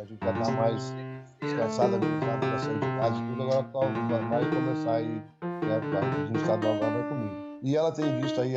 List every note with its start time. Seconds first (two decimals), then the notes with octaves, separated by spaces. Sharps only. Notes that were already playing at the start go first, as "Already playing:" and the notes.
0.22 G2
0.35 A#2
0.48 C3
1.42 D3
1.62 A3
1.82 G3
2.02 D#3
2.22 C3
2.42 C3
2.62 D3
2.82 C3
3.02 A#2
3.81 A2
3.95 A#2
4.09 A2
4.21 A#2
4.32 D3
4.42 D#3
4.52 D#3
5.42 F3
5.62 D#3
5.82 D3
5.92 D#3
6.02 C3
6.12 D3
6.34 D#3
6.42 F3
6.62 D#4
6.82 D4
8.02 D#4
8.23 D#4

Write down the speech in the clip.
a gente já tá mais descansada, agorizada, já saiu de casa e tudo, agora tá, vai começar aí que é, vai, inclusive o estadual agora vai comigo. E ela tem visto aí